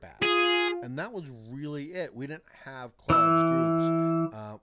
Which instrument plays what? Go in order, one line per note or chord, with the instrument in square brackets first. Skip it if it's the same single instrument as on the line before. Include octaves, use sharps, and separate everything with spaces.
[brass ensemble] F4 [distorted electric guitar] G#4
[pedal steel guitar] E3 E6